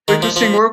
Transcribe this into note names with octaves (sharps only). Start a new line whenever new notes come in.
D#3
F3
F3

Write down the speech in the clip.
foi que o Senhor